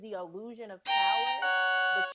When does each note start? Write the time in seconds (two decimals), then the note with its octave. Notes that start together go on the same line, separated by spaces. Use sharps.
0.86 G5 A#5
1.42 C#5 F#5